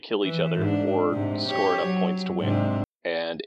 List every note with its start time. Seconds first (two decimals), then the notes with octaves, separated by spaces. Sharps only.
0.23 E3
0.59 G#2 D4
1.09 G#2 C3
1.46 G4 C#5
1.84 F#3
2.40 G#2 C3 D4